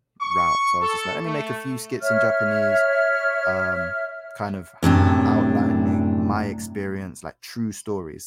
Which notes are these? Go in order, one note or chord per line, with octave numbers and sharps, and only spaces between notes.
C#6
A4
A3
C#5 E5 F6
F#2 A2 C3 D4